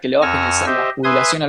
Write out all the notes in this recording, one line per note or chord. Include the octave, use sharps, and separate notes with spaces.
F2 G#5 C#6 E6 F6 A#6
G4 C5 D#5 E5
B4 E5 G#5 C6 D#6 G#6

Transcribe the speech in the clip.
que le bajen la jubilación a